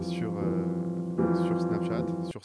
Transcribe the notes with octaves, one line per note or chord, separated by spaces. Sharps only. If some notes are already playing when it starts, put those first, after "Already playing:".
Already playing: F2 E3 G3
F2 E3 G3
F2 E3 G3
F2 E3 G3